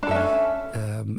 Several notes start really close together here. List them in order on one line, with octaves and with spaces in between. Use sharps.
D4 A4 E5 C#4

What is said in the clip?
Ja. Ehm,